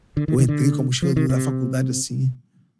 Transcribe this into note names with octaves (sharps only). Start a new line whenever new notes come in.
D3
D#3
D#3
D3
F3
D#3
C3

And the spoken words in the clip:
Eu entrei com a mochila da faculdade assim.